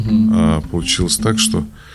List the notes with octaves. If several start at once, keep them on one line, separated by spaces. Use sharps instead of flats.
G3
A3
C4
C4
A3
A3